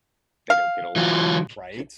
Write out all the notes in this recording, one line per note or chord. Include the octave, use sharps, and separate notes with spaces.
F5
E3 F#3 F4